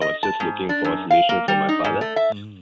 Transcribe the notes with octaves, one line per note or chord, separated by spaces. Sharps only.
D#5
A5
G#2
D4
F#2
F5
A#3
G3
D#4
G#2
A3
E5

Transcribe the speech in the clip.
was just looking for a solution for my father. Mm.